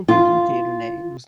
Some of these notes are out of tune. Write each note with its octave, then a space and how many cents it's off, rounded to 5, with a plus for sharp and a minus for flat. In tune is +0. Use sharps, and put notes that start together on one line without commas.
F4 -5